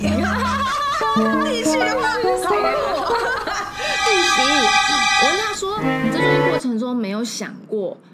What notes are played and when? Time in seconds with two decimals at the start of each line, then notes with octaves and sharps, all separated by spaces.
0.01 F2 G#3
1.01 A4
1.16 A3
1.33 D#4
1.65 D#4
1.81 F#5
2.04 A5
2.24 F#4
2.50 G#4
2.64 E5
2.81 C#5
3.10 A#4
3.69 G5 G#5 D6 D#6 B6
5.78 D#3 C4
6.18 D3 C#4 A4 B4